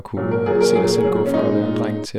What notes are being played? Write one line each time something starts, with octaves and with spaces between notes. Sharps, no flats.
A#2 F#3
A#4
A#2 F#3 G#4
A#4
A#2 F#3 G#4
A#2 F#3
C#4
A#2 G#3 D#4
A#2 G#3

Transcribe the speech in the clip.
kunne øh, se dig selv gå fra at være en dreng til